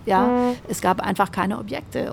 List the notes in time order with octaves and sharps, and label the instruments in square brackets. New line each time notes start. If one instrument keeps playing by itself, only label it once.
[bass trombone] B3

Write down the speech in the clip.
Ja? Es gab einfach keine Objekte.